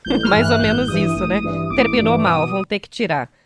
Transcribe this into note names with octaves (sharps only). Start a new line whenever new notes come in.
A1 G6
F6
G2 E3
F#6
A1 G6
G2 E3 D#6
A1 D#6
G2 E3
A1 D6
G2 E3
B2 D#6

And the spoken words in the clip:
Mais ou menos isso, né? Terminou mal, vão ter que tirar.